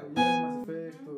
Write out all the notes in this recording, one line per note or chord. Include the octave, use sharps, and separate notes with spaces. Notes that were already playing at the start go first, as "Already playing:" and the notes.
B3 G#5